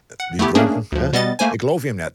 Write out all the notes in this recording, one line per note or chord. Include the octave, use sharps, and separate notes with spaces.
F#5
A3 B3 E4 G4
A3 A#3 C#4 D4 G#4 A#4
D2 F3
B2 G3 B3 D#5 A6
A3 A#3 C5 G#5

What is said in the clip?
die is dronken, hè? Ik geloof je hem net.